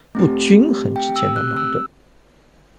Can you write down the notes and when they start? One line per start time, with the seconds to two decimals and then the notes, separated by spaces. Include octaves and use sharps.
0.15 A3 C4 G4
0.96 G5
1.16 E6
1.36 F#6
1.56 E6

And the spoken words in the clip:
不均衡之间的矛盾。